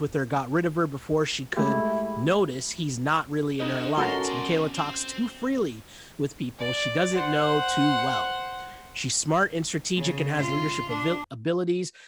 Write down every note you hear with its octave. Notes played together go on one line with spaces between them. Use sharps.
G#3 A3 E4 G4
D4 D#4 F#4 G4 A4 D#5
G3 C#4 F#4 A4 A#4 A5 A#5 C6
B2 D5 C6
C4
D5 D6
C5 F#5
C#3
F4
D4